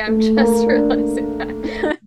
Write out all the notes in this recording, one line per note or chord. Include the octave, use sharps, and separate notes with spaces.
A3
A#3
D4